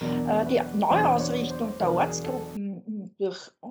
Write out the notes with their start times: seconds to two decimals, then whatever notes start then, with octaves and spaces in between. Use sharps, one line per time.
0.01 E2 B2 F#3 B3 D4 A#4
0.46 B4
0.90 E2 B2 F#3 B3 D4 C5
1.20 C#5
1.50 C5
1.80 E2 B2 F#3 B3 D4 A#4
2.02 G#4
2.24 A4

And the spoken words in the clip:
Äh, die Neuausrichtung der Ortsgruppen durch